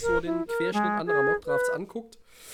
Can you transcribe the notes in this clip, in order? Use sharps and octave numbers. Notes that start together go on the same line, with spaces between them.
A#4
E4
A#4
G#3
G#4
B4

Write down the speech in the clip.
so den Querschnitt anderer Mockdrafts anguckt.